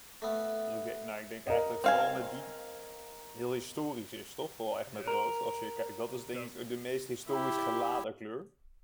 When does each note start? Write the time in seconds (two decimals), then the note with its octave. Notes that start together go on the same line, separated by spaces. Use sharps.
0.22 A3 B3
1.47 A#4 D#5
1.84 C4 F5 G#5
5.08 A#4
7.28 E4 G4